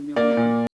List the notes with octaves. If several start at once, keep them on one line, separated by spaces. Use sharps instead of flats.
A#3 D5
A#2